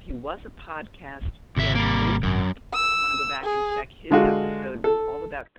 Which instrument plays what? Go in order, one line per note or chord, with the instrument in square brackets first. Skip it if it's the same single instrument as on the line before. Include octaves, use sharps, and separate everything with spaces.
[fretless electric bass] G#1 C3 [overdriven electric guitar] C#2 E5
[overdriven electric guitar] G3 A#3
F#2
[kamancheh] E6
G#4
[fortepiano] D3 G#3 F4 F#4
A4